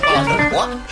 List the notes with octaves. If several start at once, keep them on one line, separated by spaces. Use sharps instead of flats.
D5
C#4
A#4
D4
B3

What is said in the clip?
buah.